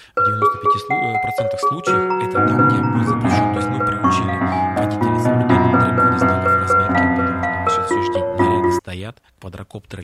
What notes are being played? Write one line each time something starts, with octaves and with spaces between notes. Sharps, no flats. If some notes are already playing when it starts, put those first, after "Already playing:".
B4
G#4
G#4
F#5
F#5
C#5
G#4
F#3 B4
A#5
G#2 B4
A#2
B2
C#3 B4
A#5
A#2
G#4
F#2
G#2 G#5
B4
B4
F#2 C#6
F5
F#2
G#5
G#2 D#5
A#2 F4
B2 D#5
F#2 F4
F#2 B4
F2 B4
F#2 B4
B4
B4
F#2
F2 F5
B4
F5
A#4
F4
C#5
F#2 F4
F4